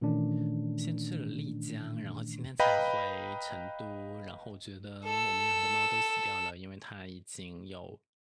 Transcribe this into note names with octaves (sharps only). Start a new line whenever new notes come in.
A#2 D#3 E3 A3 C#4 D4
B4 D#5 F5 G5 A#5 B5
A4 E6